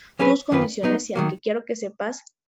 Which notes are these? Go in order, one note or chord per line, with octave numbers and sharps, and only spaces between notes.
F#3 C#4 G#4 B4
F#2 D#3 A#3 F4 B4
F#3 B3 D#4
D#3 F#3 A#3